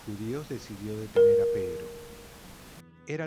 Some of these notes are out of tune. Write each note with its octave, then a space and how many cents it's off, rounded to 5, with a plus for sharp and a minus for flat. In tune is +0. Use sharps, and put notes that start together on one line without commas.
A#4 +15